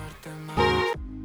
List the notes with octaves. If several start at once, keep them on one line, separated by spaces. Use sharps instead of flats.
D#2 G#2 C#3 F#4 G#4 A#4 C5